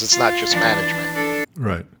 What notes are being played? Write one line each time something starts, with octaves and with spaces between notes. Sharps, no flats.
F4
E3 D4
D4 A4